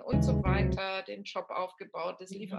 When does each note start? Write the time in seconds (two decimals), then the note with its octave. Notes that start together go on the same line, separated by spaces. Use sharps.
0.12 D#2 C#3 E3 G#3
0.45 C#2 C3 F#3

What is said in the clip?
und so weiter, den Shop aufgebaut, das lief mhm.